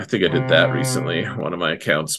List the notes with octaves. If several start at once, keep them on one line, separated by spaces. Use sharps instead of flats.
C3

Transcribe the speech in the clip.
I think I did that recently, one of my accounts.